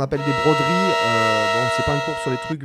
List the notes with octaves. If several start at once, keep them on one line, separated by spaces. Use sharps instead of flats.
A#4 E5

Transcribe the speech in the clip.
appelle des broderies. euh, bon, c'est pas un cours sur les trucs